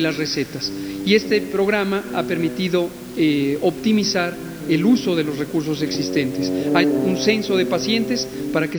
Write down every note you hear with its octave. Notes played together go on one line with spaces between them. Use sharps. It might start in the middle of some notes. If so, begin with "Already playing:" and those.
Already playing: F#2
G2
F#2
B2
B2
C3
C3
E3
D3
C3
C3
F#2
F#2
D3
C3
B2
C3
D3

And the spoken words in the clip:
las recetas. Y este programa ha permitido eh, optimizar el uso de los recursos existentes. Hay un censo de pacientes para que